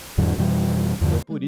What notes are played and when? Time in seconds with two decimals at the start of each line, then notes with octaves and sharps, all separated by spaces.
0.18 E2 G#2 D3 F#3
0.38 F2 B2 E3 G3
1.01 E2 G2 D3 F3